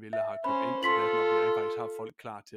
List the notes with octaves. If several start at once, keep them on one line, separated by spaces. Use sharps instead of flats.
E5
C#4 C5 B5
F4 A4 C6 B6 F#7